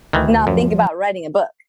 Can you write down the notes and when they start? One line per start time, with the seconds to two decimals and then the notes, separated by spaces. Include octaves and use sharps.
0.13 D2 D#3 E3
0.47 F#2 F3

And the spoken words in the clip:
not think about writing a book,